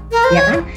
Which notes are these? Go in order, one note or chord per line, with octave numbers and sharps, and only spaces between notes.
A#4
C5
C#5